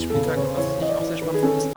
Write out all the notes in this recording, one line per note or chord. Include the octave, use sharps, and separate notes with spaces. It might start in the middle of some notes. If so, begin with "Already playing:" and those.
Already playing: E2
C#3 A4
B4
C#3 C#5
C5
E3 C#5
E3 D#5
D5
E3
D#3 B4
G#4
C#4 A4